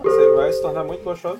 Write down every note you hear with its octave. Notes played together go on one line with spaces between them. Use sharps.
G4 A4 C5